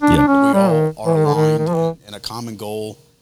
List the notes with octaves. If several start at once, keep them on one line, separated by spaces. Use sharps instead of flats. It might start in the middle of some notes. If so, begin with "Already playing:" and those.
D4
D4
C#4
G3
D#3
E3
D#3
D3
D#3
D#3
F3
E3